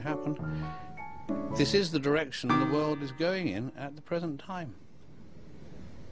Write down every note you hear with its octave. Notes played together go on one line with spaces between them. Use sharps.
D4 F#4 A4 C#5
D#2 F6
F#5 C#6
G#5 A5 C#7
G#3 C#4 D4 E4
D2 A2 A3 C#5 B5
D#3 D6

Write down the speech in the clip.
happen. This is the direction the world is going in at the present time.